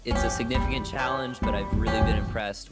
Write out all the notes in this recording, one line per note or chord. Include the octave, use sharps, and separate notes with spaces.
F2 C#4 G4
E2 G3
C#4 G4
E2 G3
E2
C#4 G4
F2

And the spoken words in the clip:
it's a significant challenge, but I've really been impressed